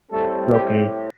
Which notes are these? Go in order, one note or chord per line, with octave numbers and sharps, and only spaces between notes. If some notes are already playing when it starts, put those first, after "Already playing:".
A2 G3 A3 C4 A4
G3 G4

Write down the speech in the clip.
lo que